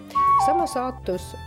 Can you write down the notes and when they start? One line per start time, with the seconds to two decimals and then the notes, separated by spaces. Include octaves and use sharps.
0.15 C#6
0.39 G5